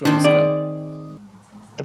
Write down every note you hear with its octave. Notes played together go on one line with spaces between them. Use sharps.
D#3 C4 D4
G#4 D5